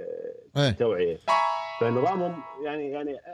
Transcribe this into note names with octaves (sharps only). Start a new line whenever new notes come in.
E5 G#5 A#5 B5 C#6